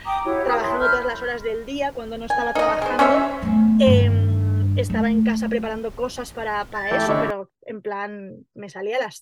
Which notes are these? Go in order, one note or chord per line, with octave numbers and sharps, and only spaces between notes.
G5 A#5 D6 D#6
E4 F#4 G4 C#5
A#4 C5 G5 D#6
E4 C#5 A5 C6
A#4 B5 F6 G6
G#5
D#4 D#5
G#3 C5
C#4 C5 C#5 E5
A3 B3
G2 D#3
A3
A6
E3 A3 G4
D3 C#4 E4 D#5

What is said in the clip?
trabajando todas las horas del día cuando no estaba trabajando. Eh, estaba en casa preparando cosas para, para, eso, pero en plan me salía a las